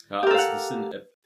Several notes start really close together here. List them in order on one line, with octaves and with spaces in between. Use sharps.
G4 A#4 A4 F5 F#5